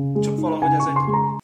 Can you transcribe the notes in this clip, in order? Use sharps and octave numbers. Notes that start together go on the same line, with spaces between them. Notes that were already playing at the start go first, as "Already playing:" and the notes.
Already playing: C#3
G#3
D#4
C#3 G#5
C#6
C#3
C6
G#3
A#5